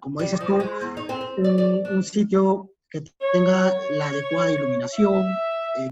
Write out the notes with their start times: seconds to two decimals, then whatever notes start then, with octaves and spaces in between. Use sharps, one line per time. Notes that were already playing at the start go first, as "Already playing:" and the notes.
0.19 G3
0.41 F3
0.60 G#3
0.81 E2
0.97 D#4
1.09 C4
1.21 C4
1.44 D5
1.58 D5
1.85 D4
3.21 C#5
4.93 E5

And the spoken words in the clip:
como dices tú, un, sitio que tenga la adecuada iluminación, eh,